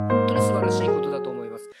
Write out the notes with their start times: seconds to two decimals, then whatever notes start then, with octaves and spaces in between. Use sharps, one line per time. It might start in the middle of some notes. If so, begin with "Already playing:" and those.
Already playing: G#2
0.10 A#3 C5
0.36 G#2 C5
0.62 F#3 A#4
0.80 A#4
0.88 G#4